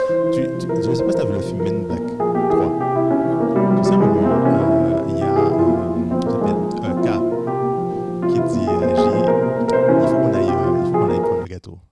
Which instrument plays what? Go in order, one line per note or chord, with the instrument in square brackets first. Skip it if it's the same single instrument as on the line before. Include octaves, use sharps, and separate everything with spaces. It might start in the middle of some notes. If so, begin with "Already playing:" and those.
Already playing: [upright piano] C5
E3
E3
C3
F3
E3 A#4
E3 A#4
E3 C5
E3 A#4
C3
F3
F3 A#4
F3 A#4
A#2 A#4
A#2
F3 G#4
A#2 G4
E3 G#4
C3
C3 G4
C3 E4
C3 C#4
E3
C3 A#3
C3 G3
F3 G3
C3 G3
E3 G#3
C3
C4
C3 A#3
E3 C#4
E3 E4
C3
C3
E3
C3 G4
E3 G#4
F3 E4
F4
A#2 E4
F3
A#2
F3 C4
F3 A#3
F3 G#3
F3
F3
F3 C4
F4
A#2 E4
A#2 F4
C3 A#4
C3 G4
A#2
F3
F3
F3
C3 F4
E3 E4
A#2
F3 G#4
A#2 C5
A#2 G#4
F3 C5
C3 A#4
A#2
A#2
A#4
C3 C5
E3 C#4
C3 E4
C3
C3 F4
C3 G4
F3 F4
F3
F3 G#4
A#2 A#4
F3 A#4